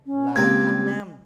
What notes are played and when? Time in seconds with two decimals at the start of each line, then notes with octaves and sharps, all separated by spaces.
0.06 C#4
0.36 C#2 A#3 C4 G4 G#6